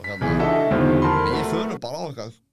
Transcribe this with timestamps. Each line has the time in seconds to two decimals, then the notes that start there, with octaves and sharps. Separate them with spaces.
0.04 B6
0.21 B1 E3 G#4
0.39 D4 F#4 A4 D#5 E5
0.71 E2 D3 D#3 F3 G3 C4
1.02 A#4 A5 B5 C6
1.31 A3 F#4 B4